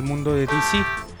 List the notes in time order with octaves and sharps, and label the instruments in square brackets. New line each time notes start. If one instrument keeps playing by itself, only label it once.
[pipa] A3 [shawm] G4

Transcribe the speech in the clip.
mundo de DC.